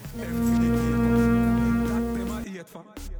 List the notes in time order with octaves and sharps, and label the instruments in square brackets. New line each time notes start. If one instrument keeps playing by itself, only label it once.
[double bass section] B1 A#3